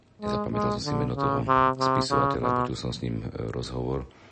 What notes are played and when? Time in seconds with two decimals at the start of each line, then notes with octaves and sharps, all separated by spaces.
0.21 G#3
0.53 G#3
0.84 D3
1.16 C#3
1.47 C3
1.79 C3
2.10 C#3
2.42 B2